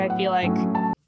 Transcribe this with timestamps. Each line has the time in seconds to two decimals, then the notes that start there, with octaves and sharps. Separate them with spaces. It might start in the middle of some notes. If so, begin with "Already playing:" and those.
Already playing: A2 F#3 B3
0.10 F#5
0.42 A2 F#3 A3 C#4
0.75 A5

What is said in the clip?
I feel like